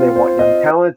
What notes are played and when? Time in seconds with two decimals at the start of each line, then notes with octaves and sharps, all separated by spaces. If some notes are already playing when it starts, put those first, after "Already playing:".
Already playing: C4 F4
0.16 C5
0.39 D#5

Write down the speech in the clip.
They want young talent.